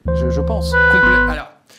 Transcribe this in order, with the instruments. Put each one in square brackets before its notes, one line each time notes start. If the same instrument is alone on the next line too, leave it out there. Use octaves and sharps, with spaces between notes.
[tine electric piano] D2 E3 C5
[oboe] B4
[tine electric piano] G#1 B3 C6